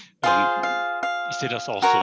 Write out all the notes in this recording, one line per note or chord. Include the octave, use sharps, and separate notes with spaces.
F4 G#4 C5 F5
F5
F5
F#4 A#4 C#5